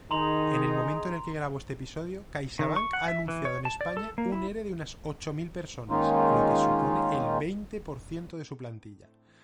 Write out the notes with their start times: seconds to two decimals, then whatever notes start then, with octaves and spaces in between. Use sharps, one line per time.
0.11 D#3 D#4 G#4 A#5 C6 F7
2.59 D#3
2.76 C#6
2.93 F#5
3.08 E5
3.28 E3
3.45 C#5
3.65 A5
3.81 D5
3.97 A4
4.18 A#3
4.32 E4
5.89 D#3 G#3 A#3 C#4 D#4 F4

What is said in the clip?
En el momento en el que grabo este episodio, CaixaBank ha anunciado en España un ERE de unas 8.000 personas, lo que supone el 20% de su plantilla.